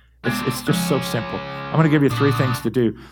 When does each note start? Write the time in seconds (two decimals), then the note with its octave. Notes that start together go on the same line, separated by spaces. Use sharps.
0.25 G#3 B3 C4 D4
0.67 C#2 F3 G#3 C#4
2.11 A#2 D4 F#4 D#6